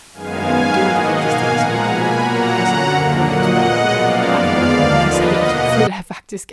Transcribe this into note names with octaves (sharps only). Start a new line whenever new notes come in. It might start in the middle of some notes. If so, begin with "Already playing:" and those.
F#2 D#3 G#3 B3 F5 G#5
G#2 D#3 F#3 B3
G#2 D#3 A#3 D#5 F#5
B2 A#3 F5 G#5
A#2 F3 G#3 F#5 A#5
B2 A#3 G#5 B5
A#2 F#3 A#3 F#5 A#5
F#2 D3 F#3
D#2 D3 F3 A#3
A#2 F#3 A#3 D#5 F#5
B2 G#3 B3
F#2 F3 A#3 D5 F5
F2 D#3 G#3 B3 D5 F5
D#2 D3 F3 A#3 D5 F5
D#2 D3 F3 B4 D#5
B2 A#3 D#5 F#5